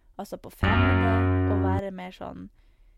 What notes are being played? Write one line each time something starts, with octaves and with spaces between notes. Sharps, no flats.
F#2